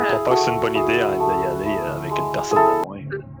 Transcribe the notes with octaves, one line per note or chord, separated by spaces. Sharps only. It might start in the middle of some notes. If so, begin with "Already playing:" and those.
Already playing: E4 G#4
A3 F#4
E4 G#4
A3
E4
G#3
E4 G#4 A4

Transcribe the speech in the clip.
Je crois pas que c'est une bonne idée hein, d'y aller euh, avec une personne de moins.